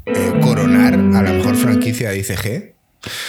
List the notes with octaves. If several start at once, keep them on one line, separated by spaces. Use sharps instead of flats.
A#3 C4 A4 B4
D#3 E3 A3
A3 B3
F#2 G3
C#4 F#4
A3 B3